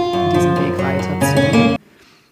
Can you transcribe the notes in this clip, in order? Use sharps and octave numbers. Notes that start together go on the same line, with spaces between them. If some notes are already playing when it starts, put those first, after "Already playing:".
Already playing: F4
F#2
F3
F#2
F#3
F#2
C#3 C#4
C#4
F#2
A#3